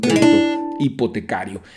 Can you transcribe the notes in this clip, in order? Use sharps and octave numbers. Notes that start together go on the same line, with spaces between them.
B3
E3
G#3
D4